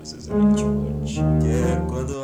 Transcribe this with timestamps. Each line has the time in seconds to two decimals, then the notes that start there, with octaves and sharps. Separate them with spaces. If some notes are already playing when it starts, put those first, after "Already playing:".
Already playing: D#2
0.30 D2 G#3
1.16 D#2 D#3
1.59 F3